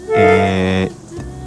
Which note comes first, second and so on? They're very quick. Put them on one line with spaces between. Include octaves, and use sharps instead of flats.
A4 F5 E5 D#4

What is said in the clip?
eh,